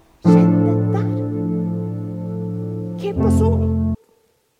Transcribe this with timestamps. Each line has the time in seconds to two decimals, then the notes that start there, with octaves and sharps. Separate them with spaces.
0.24 A2 F3 D4 A4
3.16 F2 C3 A3